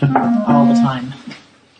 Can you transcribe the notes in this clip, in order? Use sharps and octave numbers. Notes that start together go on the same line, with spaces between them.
C4
A#3
G#3
A#3